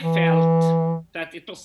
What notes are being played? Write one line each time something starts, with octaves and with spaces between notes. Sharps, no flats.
E3